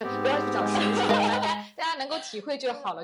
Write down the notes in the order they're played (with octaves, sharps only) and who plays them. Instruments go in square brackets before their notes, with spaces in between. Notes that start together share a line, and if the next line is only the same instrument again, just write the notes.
[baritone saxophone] G#2 [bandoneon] B3 C4 G4
[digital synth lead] G#3
[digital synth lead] G#3 [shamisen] A#4 D#5 F5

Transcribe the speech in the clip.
不要去找食大家大家能够体会就好了。